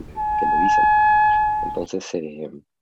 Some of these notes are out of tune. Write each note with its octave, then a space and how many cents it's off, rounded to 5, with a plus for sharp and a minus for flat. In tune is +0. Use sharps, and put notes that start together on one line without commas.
G#5 +35